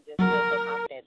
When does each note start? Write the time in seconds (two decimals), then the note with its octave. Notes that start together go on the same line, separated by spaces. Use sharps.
0.19 F#3 A#4